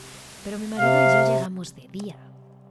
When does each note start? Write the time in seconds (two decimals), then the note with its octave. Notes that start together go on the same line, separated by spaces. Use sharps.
0.79 C3 F5